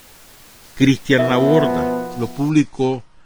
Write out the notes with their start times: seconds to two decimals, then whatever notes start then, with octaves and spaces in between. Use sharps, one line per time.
1.18 B2 F3 B3 D#4 A#4 E5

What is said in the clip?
Cristian Laborda. Lo publicó